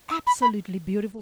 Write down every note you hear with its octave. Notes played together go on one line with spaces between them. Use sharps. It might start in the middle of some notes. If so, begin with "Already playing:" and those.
E6
B5
B5